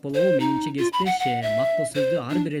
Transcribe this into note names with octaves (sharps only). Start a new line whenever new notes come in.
C5
D#4
F4
B5
F#5
F#5
E5
C5
D4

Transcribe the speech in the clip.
болобу менимче кесиптеш э, мактоо сөздү ар бир